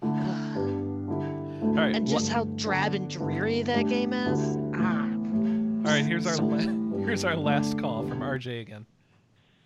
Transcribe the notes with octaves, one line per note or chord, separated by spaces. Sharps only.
D3 A3 E4
G2 G3 B3 D4
D3 G3 E4
D2 D3 A3 E4
G2 D3 A3 D4
D3 B3 D4
G2 D3 B3 E4
A2 G3 D4
D2 D3 G3 E4
A2 E3 B3
A2 E3 G3
D3 A3 E4
A2 E3 G3 E4
G2 G3 B3 D4
D3 A3 D4
E2 D3 G3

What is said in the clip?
All right. And wha- just how drab and dreary that game is. Ah, all right. Here's our la- here's our last call from RJ again.